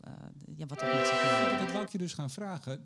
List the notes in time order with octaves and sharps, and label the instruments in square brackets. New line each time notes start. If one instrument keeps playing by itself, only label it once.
[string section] B3 C4 G4 [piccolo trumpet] E5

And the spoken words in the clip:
ja, wat dat met zich meebrengt. Ja, want dat wou ik je dus gaan vragen.